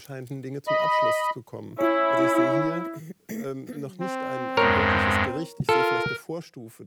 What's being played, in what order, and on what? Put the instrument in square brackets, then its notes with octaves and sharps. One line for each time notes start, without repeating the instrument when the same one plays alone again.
[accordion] D#5 B5
[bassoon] C#4 [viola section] E4
[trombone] C4
[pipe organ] E2 G2 G#3 [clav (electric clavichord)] A#4 C#5
[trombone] F4 [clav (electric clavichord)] A4 [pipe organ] A#4